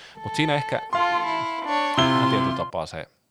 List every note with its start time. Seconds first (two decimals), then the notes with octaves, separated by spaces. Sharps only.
0.19 A4
0.93 F4 A4 F5 C6
1.26 E4
1.65 D4 C#5
1.97 C3 E4 F4 C6 G7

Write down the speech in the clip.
mut siinä ehkä mm, vähän tietyllä tapaa se,